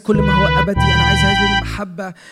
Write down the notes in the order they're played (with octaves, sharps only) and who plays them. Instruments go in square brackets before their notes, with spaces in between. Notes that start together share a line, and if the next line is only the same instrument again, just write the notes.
[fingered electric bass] C#2 D#3 [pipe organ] B4
[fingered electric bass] D2 A#2 D#3 [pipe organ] G5 B5
[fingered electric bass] A1